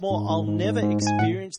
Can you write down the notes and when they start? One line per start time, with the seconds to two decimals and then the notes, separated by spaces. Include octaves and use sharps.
0.10 G#2
0.29 G#2
0.47 G#2
0.64 G#2
0.82 G#2
1.01 G#2
1.07 G#5
1.19 A2 F#5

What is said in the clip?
more, I'll never experience